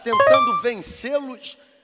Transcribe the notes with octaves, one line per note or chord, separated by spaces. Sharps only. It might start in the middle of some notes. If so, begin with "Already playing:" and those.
C6
C#5
D#5
D6